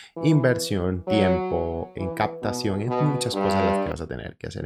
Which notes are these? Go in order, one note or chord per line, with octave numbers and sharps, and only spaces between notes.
E3
F#3
E3
B2
B2
G2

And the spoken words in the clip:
Inversión, tiempo, en captación, es muchas cosas las que vas a tener que hacer.